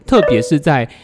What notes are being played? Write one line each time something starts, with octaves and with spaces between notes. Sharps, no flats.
D#5
D5
B4